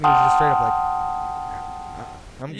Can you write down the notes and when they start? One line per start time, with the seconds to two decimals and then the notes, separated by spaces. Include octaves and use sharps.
0.04 F#5 G5 A5 C6 D#6 F6